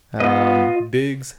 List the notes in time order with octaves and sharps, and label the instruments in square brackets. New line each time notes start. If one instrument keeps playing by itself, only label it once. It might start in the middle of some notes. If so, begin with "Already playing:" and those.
[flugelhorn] B3 [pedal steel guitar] F4 D#5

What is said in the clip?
Um, Diggs